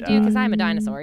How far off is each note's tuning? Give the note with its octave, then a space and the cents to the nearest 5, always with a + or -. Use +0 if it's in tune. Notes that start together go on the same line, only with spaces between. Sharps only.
G#3 +40